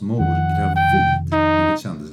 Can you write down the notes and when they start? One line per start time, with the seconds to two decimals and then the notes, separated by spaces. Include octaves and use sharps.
0.20 F2 D#3 F#5
0.76 G5
1.32 D#4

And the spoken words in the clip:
mor gravid, vilket kändes